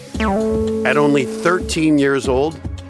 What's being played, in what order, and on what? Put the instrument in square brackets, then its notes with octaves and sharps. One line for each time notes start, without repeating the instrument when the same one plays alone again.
[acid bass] A3
G3
A3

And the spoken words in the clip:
At only 13 years old,